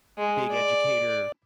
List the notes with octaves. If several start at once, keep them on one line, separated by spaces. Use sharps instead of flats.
G#3
D5